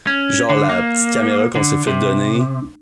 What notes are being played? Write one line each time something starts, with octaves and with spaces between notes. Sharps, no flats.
C#4
D3
A#3
D3
C3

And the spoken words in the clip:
Genre la petite caméra qu'on s'est fait donner